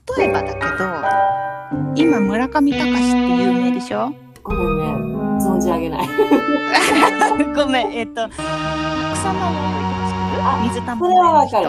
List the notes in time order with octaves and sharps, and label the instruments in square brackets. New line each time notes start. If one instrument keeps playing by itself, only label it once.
[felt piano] G2 G4 C#5 C#7 D#7
D#6 F6 G6 A#6
D5 G5 B5 F#6 G6
D3 C4
A#4 D7
[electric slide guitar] B3
[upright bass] D#3 G3 [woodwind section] A#3 G4 D#6
[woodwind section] B2 A3
G#3 C4
[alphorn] D4 [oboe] A4
[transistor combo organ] D#3 D#4
F#2 A#4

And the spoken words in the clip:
例えばだけど、今、村上隆って有名でしょ？ごめんね。存じ上げない。ごめん、えっ、と、草間弥生とか知ってる？あ水玉それはの絵のわかる。